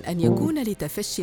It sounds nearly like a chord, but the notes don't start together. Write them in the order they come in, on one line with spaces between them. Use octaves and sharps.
A#2 F3 G3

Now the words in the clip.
أن يكون لتفشي